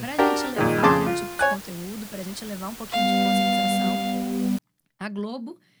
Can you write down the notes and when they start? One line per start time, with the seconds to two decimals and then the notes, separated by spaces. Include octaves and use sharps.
0.19 D4 F#4 G4 A#4 G5
0.56 A#2 D#3 G#3
0.83 F2 C#3 G#4 A5 C6 D6
1.06 F4
1.39 C#5 G#5 F#6
2.92 G3 B3 F5